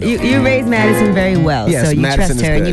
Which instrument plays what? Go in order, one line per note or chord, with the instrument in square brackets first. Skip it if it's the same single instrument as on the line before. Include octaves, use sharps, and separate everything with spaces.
[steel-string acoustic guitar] A#2 [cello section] A#3 D#4 G4
[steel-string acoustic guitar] A2
[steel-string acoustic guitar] A#2 [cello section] A3 C4 F4 G#4 B4
[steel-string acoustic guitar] B2
C#3